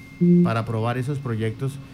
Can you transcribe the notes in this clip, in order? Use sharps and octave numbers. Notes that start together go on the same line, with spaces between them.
F3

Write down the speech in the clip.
para aprobar esos proyectos